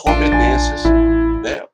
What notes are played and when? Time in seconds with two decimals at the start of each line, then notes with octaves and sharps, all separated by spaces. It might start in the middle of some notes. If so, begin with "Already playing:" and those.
0.07 A#1 D4 F4 D#7
0.32 A#1 G#5 A6
0.85 A1 E4